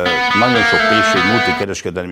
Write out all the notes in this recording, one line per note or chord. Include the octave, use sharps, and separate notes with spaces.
B3
B3
A#3
A3
B3